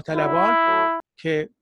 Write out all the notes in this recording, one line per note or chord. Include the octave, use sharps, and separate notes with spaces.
F#2 D3 F#3 E4
A2 F#3 A3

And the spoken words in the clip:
طلبان که